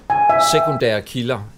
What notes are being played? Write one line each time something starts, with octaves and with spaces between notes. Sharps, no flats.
G#5
E5
G#5
G5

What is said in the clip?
sekundære kilder,